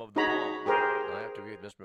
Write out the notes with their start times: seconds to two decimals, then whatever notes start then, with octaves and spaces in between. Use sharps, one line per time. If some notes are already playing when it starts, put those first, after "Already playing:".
0.16 D#4 F#4 G#4 C#5 A#5 B5
0.66 G4 G#4 A#4 C5